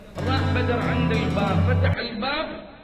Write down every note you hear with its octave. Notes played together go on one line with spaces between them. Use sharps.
F#2 D3
B3 D4
C4 E4
E2 C3 E3
B3 D4
G3 B3
A3
F#2 E3 G3